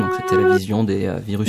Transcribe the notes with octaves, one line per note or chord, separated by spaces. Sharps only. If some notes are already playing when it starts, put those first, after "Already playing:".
Already playing: F#4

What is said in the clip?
Donc c'était la vision des euh, virus.